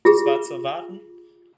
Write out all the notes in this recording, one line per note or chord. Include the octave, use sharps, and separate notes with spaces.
F4 G4 G#4